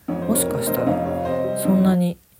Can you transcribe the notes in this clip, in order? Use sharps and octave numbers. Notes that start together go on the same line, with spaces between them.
F2 C#5
C5
C3
A#4 C#5
F1
F1 C5 D#5
F2 C#5 F5
C3 C#5 F5
C3 C5 D#5
G3
F2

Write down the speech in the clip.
もしかしたらそんなに